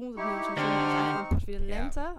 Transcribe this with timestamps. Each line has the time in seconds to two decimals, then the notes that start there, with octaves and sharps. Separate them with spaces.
0.17 D#4 E4 G4 C#6
0.57 D3 C4 G4 C5 F6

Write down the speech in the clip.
Want het nieuwe seizoen is eigenlijk dan pas weer de lente.